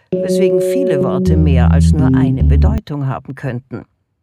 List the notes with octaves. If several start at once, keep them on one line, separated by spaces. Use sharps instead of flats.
F#3
E2
C3
D2